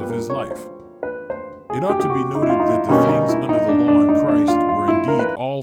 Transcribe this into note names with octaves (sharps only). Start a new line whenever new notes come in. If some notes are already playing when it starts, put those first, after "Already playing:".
Already playing: A#2 G3 B3 B4
A#4
C#5
C5
B4
C5
G#4
G4
G4
F#4
D#4
E4
F4
D#4
E4
B2 G3 A#3 C#4 D#4
D#4
E4
D#4
D4
D4
D#4
D4
F4
F4
E4
A#4
B4